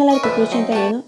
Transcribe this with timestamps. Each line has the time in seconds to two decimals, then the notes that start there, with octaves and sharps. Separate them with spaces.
0.10 A#4 C#5 D#5 G#5
0.23 F2 A2 D3 B4 E5
0.52 F#3 C4 D#4
0.72 G3 A3 B3 F#4 G5 A5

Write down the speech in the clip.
el artículo 81,